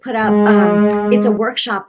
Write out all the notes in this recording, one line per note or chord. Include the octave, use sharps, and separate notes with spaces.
G#3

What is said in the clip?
put up um, it's a workshop